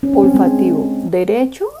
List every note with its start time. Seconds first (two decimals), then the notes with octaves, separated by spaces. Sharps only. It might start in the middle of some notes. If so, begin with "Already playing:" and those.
0.03 C#4
0.13 C#4
0.24 C4
0.34 G#3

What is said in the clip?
olfativo derecho